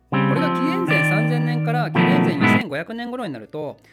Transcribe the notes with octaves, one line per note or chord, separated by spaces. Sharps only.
C#3 G3 C4
F3 C4
D#3 D5
B2 D#3 F3 F#3 A3 B3
G#2 B2 D#3 G#3 B3 E4